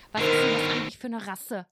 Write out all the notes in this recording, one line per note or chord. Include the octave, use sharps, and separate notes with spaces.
B2 D3 D#3 A#4 C5 D#5 F6